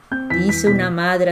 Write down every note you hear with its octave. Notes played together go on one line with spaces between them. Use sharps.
C4 G6
E2 B6
E2 B6
B2 B6